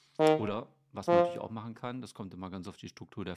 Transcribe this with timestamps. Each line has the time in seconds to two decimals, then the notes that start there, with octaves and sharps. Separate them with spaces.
0.19 D#3
1.07 F3